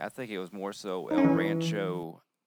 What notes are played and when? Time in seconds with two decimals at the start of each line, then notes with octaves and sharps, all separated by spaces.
1.11 D#4
1.18 C#4
1.25 E3